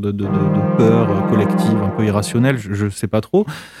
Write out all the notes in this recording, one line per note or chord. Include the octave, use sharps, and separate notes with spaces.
D#3 F3 G3